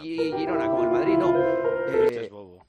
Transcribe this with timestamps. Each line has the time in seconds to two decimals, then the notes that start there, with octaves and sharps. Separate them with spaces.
0.18 A#4
0.32 G4
0.47 E4
0.61 E4
0.76 F4
0.91 F4
1.06 E4
1.21 F4
1.35 C5
1.64 A#4
1.93 A4